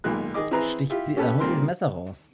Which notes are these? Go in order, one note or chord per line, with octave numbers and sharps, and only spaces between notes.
B1 A#2 D#3 G#3 F#6
D#3 G#4 D#5 D6
E3 C4 E4 G#4 B4 A#5
E4 F4 G4
C#4 G4 A4 B4
A#2 D#3 G3 C4 A#4 C6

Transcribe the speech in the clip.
sticht sie, dann holt sie das Messer raus.